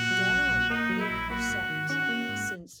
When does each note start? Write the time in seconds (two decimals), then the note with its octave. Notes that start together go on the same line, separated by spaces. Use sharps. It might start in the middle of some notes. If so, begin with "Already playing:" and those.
Already playing: A#2 F#4
0.11 F#3
0.30 A#1
0.49 A#2
0.70 A#3 D#4
0.89 F#3
0.99 E4
1.10 A#1
1.30 A#3 F#4
1.50 G#2
1.70 D#3
1.89 C#4 F#4
2.09 A#3
2.29 G#2